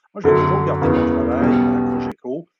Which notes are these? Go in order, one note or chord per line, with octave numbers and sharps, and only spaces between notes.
F#2 D3 F#3
E1 E2 C#3 E3
B1 B2 G3 C#4